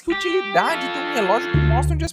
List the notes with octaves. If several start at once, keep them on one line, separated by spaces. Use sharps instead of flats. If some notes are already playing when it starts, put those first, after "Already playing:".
G4
F4 A4
D2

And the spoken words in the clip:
que utilidade ter um relógio que mostra onde as